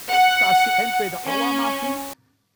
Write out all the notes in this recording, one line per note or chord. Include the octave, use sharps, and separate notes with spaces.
F#5
C#4